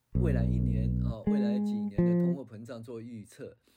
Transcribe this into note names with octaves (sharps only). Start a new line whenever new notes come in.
B1
G#3
F3